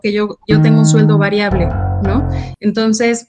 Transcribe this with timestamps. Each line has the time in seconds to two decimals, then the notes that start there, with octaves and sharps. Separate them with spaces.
0.51 D#3
1.51 D1
1.70 F#1
2.04 F1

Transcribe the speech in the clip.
que yo, yo tengo un sueldo variable, ¿no? Entonces,